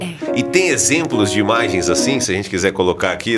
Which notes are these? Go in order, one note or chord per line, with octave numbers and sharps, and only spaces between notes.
D#4
C#4 F4
D#4 F#4
C#4 F4
C#4
B3 D#4